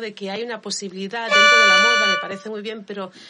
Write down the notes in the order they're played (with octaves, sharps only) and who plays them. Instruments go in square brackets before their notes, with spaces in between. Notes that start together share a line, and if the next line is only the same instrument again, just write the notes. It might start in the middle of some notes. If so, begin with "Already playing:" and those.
[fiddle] D5 F#6